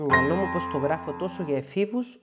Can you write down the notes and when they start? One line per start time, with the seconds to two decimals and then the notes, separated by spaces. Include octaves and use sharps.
0.10 F2 C6 A#6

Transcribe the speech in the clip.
μυαλό μου πως το γράφω τόσο για εφήβους